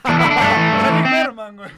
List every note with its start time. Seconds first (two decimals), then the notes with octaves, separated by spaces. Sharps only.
0.09 E2 D4
0.19 E4
0.24 D3
0.31 D4
0.37 C4
0.41 G2 A3
0.57 E3
0.72 G2
0.89 E3
1.05 C4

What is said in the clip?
no, Shanik Berman, güey.